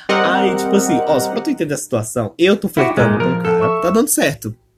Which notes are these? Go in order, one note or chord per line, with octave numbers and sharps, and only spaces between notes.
G3 C4 G4 A#4 D#5 F#5
E4 F#4 G4
A#2 G#3
F3 A#4
A4
E5 C#6 E6